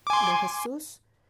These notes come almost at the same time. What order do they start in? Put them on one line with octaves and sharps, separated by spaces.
D6 G#5 C6